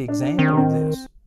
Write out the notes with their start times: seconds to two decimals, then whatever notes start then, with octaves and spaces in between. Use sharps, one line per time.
0.08 D4
0.23 D4
0.38 D#3 C4
0.47 D4
0.57 C4